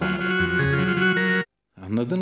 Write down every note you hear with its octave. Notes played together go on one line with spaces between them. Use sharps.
F#3 F4
F#3
F#4
F2
C#3 G#4
F4
F#3
F4
F#3 F#4
F#3 A#4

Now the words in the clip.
bana bakıyordu. Anladın